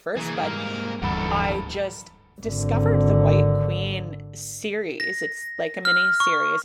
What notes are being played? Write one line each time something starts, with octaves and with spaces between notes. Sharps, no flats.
E3 A#3 G#4
G#2 G3 A#3 F5
D1 E2 G2 A4 A#4 F#5 B5
G#1 D3
A#6
F6
C#6